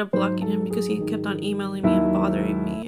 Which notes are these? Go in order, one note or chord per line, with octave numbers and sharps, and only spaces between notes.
G#2 F#3 C5
A4
G#4
G#2 D#3 F#3
D#2 D#3 F#3 E4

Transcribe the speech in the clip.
up blocking him because he kept on emailing me and bothering me.